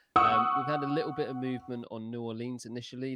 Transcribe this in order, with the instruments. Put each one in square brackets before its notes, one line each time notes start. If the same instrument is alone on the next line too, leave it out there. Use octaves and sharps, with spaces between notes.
[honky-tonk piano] F#5 C#6 D#6 E6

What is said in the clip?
Um, we've had a little bit of movement on New Orleans initially.